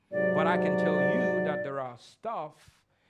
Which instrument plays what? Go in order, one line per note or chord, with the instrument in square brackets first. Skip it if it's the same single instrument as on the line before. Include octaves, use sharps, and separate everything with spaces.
[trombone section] G#2 C3 F#3 [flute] D5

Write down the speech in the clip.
But I can tell you that there are stuff